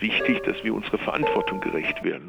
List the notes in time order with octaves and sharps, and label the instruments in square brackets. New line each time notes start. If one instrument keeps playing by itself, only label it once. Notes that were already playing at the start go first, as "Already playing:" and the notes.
[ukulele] G4 C#5 D5
[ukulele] A#4 C5 C#5 [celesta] A5
[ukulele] D4 E5